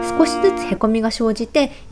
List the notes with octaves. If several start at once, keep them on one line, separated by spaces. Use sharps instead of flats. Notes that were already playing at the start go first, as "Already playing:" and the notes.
Already playing: A#3 F4
D4
F4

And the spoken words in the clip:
少しずつへこみが生じて